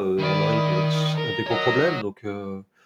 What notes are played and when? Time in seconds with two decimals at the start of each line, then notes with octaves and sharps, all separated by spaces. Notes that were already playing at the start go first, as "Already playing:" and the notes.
0.18 D#3 E4 D5
1.15 A#4
1.47 A#4 C#5 D#5 F#5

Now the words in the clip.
on arrive à des gros problèmes. Donc,